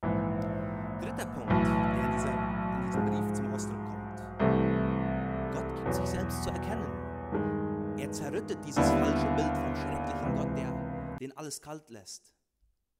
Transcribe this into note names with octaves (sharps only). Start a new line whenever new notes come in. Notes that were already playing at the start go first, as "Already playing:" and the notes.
A#1 G#2 E3
B1 A2 E3
G#2 F3 G#3
C2 C3 E3 A3
E2 B2 F#3
G2 D#3 G#3
D#2 D3 G3 B3 E4
C#2 C3 E3